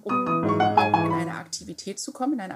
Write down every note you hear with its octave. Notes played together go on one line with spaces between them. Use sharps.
B3 D#6
E3 D#6
G#2
C#6
G#3 F#5
G#2 G#5
E3 G#5
C#6
B5